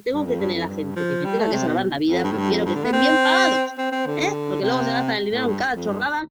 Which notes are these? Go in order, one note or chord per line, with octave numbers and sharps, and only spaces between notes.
G2
F2
G2
F2
G2
F3
G3
A3
C3
B2
F2
G2
A2
G2
F2
G2
D3
B3
C4
C4
C4
D3
C3
A2
G2
F2
G2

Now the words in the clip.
tengo que tener a gente que me tenga que salvar la vida, prefiero que estén bien pagados, ¿eh? Porque luego se gastan el dinero en cada chorrada